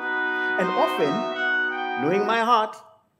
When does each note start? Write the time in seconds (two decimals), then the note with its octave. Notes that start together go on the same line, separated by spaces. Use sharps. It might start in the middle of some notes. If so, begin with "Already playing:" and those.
Already playing: B3 D#4 F#4 B4
0.61 C5
0.97 E5
1.34 B3 D#4 F#4 F#5
1.70 G5